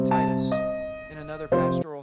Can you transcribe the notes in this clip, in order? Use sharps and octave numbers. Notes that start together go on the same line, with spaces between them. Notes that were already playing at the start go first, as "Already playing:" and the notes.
Already playing: C3 G3 C4
A5
D#5
C3 F3 C4 C5